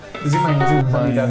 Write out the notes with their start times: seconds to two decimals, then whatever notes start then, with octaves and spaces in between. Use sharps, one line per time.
0.14 E5
0.33 A#4
0.48 D#5
0.60 F#4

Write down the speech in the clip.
Entonces imagínense salir a Imagínense.